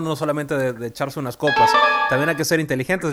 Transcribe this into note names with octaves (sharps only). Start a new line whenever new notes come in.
G#5
A4
A#5
D5
G#5